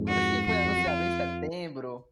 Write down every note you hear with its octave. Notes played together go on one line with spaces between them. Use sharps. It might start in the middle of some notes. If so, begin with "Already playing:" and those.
Already playing: F2 G#2
F#4
F2 F#4
G#2
F#2
F2 F4